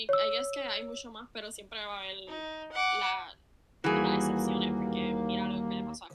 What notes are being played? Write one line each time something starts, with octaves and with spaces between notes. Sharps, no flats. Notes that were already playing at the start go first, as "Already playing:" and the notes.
C#5 E6
D#4
F#5 D6
D#2 E3 G3 A#3 F#4 G#4